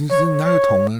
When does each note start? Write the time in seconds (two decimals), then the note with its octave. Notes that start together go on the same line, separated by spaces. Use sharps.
0.11 C#5
0.46 C#5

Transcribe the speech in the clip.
你哪有统呢？